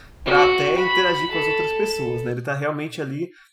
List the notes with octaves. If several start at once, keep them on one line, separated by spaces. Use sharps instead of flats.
F#4
B5
A4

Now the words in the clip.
para até interagir com as outras pessoas. Né? Ele está realmente ali